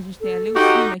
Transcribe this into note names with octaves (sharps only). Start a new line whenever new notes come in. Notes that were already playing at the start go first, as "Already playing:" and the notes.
A4
D#4 F#4 G4